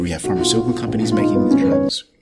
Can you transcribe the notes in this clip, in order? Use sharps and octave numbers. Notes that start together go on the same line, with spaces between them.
B1 F#4
B2 F4
B1
B2
A#1
A#2
F4
A#1 D#4
A#2 B3
G#1 C#4
B4
D#3 C#5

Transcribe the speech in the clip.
we have pharmaceutical companies making these drugs.